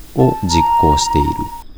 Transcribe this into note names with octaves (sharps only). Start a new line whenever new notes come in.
A5
A#5